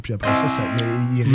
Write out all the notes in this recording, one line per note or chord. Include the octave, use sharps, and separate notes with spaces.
C2 C4 D#5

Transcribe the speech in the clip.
Puis après ça, ça mais il Mm.